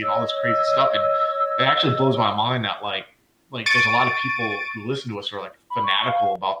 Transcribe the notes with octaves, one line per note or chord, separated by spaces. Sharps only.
C#5 D#5 E6
C#6 A6 D7 D#7
B5
C#6
F5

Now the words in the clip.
and all this crazy stuff. And it actually blows my mind that like like there's a lot of people who listen to us who are like fanatical about